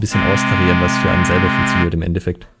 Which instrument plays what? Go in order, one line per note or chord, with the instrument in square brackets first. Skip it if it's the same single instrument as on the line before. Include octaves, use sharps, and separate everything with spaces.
[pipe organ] C3 G#3 C4